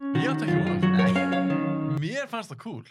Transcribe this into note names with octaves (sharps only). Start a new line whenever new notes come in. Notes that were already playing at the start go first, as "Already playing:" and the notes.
Already playing: C#4
D#3 F#4
F#2 F4
F4
F#3 F#4
A#4 C#5
C#4 C#5 F5
C#5 F5
D#3